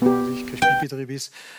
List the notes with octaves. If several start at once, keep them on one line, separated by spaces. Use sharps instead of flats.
B3 G4
G5